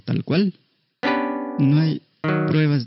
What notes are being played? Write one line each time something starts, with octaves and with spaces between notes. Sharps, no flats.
B3 C#4 D4 G4 B4
D#3 F#3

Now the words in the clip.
tal cual. No hay pruebas